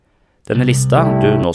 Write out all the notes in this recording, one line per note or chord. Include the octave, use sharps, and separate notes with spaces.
C2
G3 A3 E4